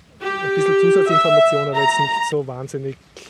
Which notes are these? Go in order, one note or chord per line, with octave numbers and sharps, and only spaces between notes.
G4
E5
A#5